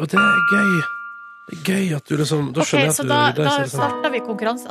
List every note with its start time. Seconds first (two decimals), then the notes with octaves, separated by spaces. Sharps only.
0.17 D6 F6
3.78 B3 D#4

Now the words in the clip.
Og det er gøy. Det er gøy at du liksom Da okay, skjønner jeg så at du da, sånn- starter vi konkurranse.